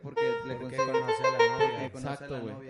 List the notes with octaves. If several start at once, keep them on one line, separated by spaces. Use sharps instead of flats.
A#4
C5
A#4
A4
C5
A#4
A4